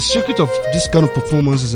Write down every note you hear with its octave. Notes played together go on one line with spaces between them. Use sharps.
C5
A#4
C5
D#5
G#4
A#4